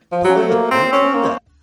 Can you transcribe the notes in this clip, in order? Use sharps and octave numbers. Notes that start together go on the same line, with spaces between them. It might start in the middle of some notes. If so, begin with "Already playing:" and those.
F3
F#3
A3
A#3
C4
C#4
A#3